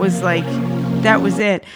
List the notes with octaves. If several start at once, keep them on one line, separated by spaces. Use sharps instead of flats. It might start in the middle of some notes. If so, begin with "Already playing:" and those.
Already playing: C3 F3 A#3
C#4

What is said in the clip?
was like that was it